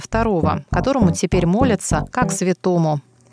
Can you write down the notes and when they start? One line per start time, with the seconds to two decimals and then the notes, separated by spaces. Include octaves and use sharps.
0.13 F#1
0.43 F#2 E3 G3
0.72 F#1
1.01 F#2 E3 G3
1.32 F#1
1.61 F#2 E3 G3
1.91 F#1
2.22 E3 G3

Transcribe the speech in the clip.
II, которому теперь молятся как святому.